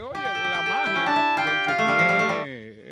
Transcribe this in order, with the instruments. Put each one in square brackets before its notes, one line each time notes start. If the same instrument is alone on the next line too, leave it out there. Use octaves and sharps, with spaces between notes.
[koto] G4 [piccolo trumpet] G5
[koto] G4
A4
G4
G4
A4
[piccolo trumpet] G5
[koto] E4
C#4
[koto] D4 [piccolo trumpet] A5
[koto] E4
[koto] F4 [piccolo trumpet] G5
[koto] G4
[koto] F4 [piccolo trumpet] F5
[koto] A3
G3
F3
G3
A3
G3